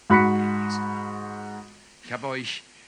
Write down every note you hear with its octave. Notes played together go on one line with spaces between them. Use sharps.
G#2 F#4 B5 F#6 B6 C#7